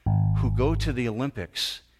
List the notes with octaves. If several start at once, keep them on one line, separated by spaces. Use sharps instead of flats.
G#1